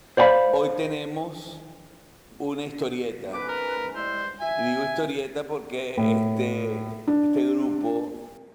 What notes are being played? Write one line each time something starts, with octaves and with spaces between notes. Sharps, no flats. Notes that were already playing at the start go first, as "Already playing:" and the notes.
C5 D5 F5 G#5 B5
G#2 C#4 B4 D6
A#4
G3 G#3 E4 C5
E5 G#5
A2
D4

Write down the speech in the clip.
Hoy tenemos una historieta. Y digo historieta porque este, este grupo